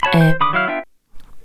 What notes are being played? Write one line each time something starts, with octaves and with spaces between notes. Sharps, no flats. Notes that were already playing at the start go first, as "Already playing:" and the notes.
F#4 C#5 A5 B5
C5
D3 B5 D6 D#6
F#3 E4 F5 F6
B3 D4 F4 E5 G5